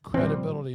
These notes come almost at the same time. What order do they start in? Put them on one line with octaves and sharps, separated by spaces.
C4 A#2 G3 F3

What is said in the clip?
credibility